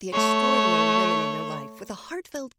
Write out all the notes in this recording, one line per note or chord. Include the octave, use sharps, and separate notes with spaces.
A3 C#5